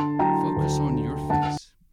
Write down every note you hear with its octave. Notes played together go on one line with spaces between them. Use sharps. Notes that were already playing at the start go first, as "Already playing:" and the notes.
Already playing: D3 A5 C6
F#3 G5 A#5
D2
D3
D3 F#5 A5